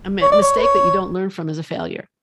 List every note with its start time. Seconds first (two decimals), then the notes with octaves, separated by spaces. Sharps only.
0.22 C#5
0.32 D5
0.42 C#5
0.58 B4
0.63 C#5